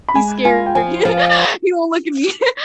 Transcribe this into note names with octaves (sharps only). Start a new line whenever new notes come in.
B5
G#3 G#5
F4 G#5
G5
F3 G#5
F3 F5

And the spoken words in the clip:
He's scared. he won't look at me."